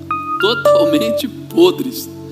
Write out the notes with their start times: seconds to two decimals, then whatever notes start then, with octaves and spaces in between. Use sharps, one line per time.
0.11 D#6
0.40 F6
0.65 D5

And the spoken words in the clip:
Totalmente podres.